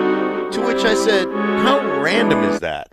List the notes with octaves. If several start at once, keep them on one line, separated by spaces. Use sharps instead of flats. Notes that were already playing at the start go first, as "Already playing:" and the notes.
Already playing: D3 G3 C4 D#4 F#4
G3 C4 E4
G#3 C#4 F#4 A4 C#5
E3 G#3 B3 D4